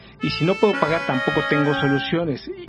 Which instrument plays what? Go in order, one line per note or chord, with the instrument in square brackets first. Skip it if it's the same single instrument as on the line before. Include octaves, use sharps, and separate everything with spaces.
[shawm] A4
[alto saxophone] C#4 [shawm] B4
[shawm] D#5
G5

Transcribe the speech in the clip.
y si no puedo pagar tampoco tengo soluciones.